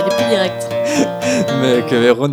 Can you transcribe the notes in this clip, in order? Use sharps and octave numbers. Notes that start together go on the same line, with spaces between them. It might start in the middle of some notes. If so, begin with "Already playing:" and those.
Already playing: G3 A#3
G#5
A#2 G5
A#2
A#2
F3
A#2 G5
A#3
D#3